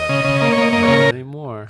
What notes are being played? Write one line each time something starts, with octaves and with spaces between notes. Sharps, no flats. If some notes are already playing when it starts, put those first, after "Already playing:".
Already playing: D#5
C#3
C#3
A#3 D#5
C#5
A#3 D#5
A#3 D#5
C#5
C#3
A#4